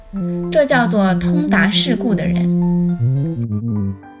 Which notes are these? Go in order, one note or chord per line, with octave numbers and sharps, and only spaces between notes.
G3
F3
E3
F3
G3
F3
F3
G3
F3
F3
G3
F3
F3
A#2
C3
C#3
E3
A#2
G#2
A#2
G#2
G2